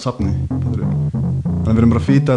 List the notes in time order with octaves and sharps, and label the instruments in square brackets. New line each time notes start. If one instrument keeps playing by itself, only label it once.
[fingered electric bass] E2 C3 D4
F2 C3 C4
B3
E2 D3 G3
E2 C3 A3
F3
F2 D3 F3
F2 D3
D3 G3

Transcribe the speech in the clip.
safni þannig að við erum bara að fýta